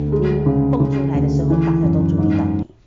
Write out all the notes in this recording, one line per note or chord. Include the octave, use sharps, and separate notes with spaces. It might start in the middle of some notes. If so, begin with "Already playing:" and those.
Already playing: D2
G#3
C#3
C#3
D2
E3
F#2
G#2